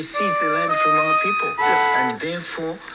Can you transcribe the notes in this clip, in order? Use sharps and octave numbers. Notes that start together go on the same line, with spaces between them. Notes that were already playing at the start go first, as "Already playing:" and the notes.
D5
D#5 D#6
A4 F#5 B5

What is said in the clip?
seize the land from our people, Look. and therefore